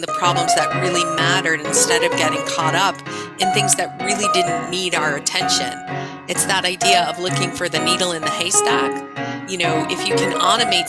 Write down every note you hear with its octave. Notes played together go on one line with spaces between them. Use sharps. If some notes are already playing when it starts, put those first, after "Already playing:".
D#5
F2 C#3 F#3 C#5
F#5
F5
D#5
F2 C#3 F3 D#5
C#5
D#5
C#3 F3 G#3
F#2 F3 G#3 C#5
B4
A#4
B4
B2 A#3 C#4 C#5
D#5
C#5
C#5
F2 C#3 F#3 C#4
G#2 F3 G#3
F#5
F2 C#3
A#2 F#3 B3 F#5
F5
D#5
F5
F#2 D#3 F#3 B3
F#2 D#3 F#3 B3
F#2 F3 F#5
F2 C#3 F#3
F#2 D#3 A#3 C#4
G#2 F3 A#3 F5
C#3 G#3 B3
G#2 F#3 B3 D#5
A#2 G#3 D#5
G#4
G#2 F#3 C#4
B2 A#3 C#4
F#2 C#3 F#3 F4
D#4
F#4
C#3 F#3 C#4 A#4
B4
D#5
F5
G#2 F3 F#5
F5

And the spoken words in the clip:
the problems that really mattered instead of getting caught up in things that really didn't need our attention. It's that idea of looking for the needle in the haystack you know, if you can automate